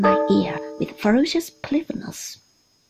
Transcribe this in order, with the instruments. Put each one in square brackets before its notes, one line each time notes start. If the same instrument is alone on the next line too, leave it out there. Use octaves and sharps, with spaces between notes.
[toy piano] D#4 A4 D5